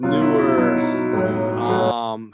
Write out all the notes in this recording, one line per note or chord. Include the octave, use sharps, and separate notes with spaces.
B2 F#3 F4
E4
E4
B2 F#3 D#4
A2 F#3
A2 F#3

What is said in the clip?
newer um